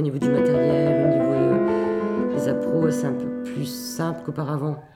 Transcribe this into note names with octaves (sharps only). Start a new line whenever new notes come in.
B3
B3
E4
E4
E4
E4
C4
F4
G#3
A4
A4
G#3
B3
D4
B3
B3
B3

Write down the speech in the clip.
niveau du matériel, au niveau euh, des appros, c'est un peu plus simple qu'auparavant.